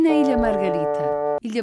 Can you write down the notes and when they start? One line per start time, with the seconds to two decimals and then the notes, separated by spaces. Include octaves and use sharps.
0.09 D3